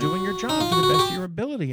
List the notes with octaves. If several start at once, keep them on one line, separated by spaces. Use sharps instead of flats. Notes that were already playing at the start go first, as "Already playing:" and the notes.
Already playing: F#4
D#4
F4
F#4
F#4
F#4
G4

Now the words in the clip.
doing your job to the best of your ability.